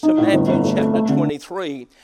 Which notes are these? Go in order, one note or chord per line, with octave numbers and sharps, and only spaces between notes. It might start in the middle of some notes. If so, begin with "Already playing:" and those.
D#4
A2
G1
G1
A3
A3
A3
D3